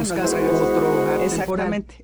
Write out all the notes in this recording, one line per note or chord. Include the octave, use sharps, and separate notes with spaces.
G#3 B3 E4 F#4 C5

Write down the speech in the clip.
Buscas otro hogar exactamente, temporal.